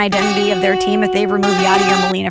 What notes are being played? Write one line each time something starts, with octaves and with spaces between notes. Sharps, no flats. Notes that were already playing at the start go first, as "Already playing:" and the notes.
G4
F#4
G4
F#4
G4
G4